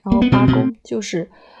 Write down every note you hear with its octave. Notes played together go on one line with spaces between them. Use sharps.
A#3
B3
B2 C4
B2